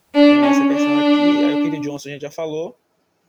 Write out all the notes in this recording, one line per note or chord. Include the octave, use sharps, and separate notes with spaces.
D4
C#4
D4